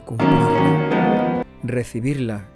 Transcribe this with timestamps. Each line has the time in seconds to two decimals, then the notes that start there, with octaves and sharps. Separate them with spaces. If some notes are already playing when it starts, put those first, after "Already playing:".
0.20 D#3 F#3 A#3 C#4
0.55 D#3 F#3 C#4
0.90 F3 G#3 B3